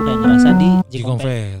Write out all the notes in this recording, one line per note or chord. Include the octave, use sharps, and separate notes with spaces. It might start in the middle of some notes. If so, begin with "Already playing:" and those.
Already playing: A3
B3
F#3